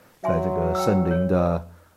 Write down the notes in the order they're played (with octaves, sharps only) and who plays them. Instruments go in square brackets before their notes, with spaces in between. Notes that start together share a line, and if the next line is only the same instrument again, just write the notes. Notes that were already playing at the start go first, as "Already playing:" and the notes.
[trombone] F#3 [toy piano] E5 G#5 C6
[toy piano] G5 E6
C#5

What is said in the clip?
在这个圣灵的